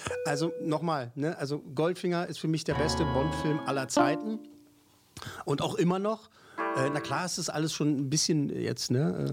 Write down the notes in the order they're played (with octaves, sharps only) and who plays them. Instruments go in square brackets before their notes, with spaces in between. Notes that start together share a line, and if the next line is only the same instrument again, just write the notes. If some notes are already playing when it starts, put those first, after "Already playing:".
[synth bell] B4
[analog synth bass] D#2 [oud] A2 C3 F#4 [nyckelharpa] C#5 G#5 [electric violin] B5
[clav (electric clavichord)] D4 F4
[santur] G3 A3 E4